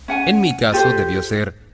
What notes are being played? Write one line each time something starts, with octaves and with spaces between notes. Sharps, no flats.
C#4 F#5 G#5
F4 G4 A4 C5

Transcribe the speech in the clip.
En mi caso debió ser,